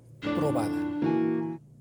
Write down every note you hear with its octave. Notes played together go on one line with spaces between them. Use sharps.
F2 A2 D4 D5
E3 A#3 F#4 G#5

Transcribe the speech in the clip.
probada.